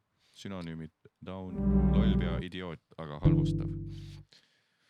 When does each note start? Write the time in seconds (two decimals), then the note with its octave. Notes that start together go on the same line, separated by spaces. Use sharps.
1.51 B1 D3 F#3 G3
3.25 G1 D3 E3